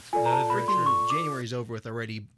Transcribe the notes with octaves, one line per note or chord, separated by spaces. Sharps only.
F4 A4 D5 G#5
A#5
A5
B5
C6
C#6
D6